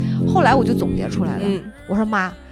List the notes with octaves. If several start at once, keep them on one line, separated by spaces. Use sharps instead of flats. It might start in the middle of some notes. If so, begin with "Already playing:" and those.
Already playing: C3 F3 A3 C4 D#4
F2
F#2 F#3 B3 E4 G#4
G2 D3 F#3 A#3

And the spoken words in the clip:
后来我就总结出来了，嗯我说：“妈，